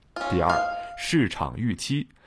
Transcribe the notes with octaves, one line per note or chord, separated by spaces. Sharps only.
C#4 F4
G#3 F5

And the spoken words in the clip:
第二，市场预期。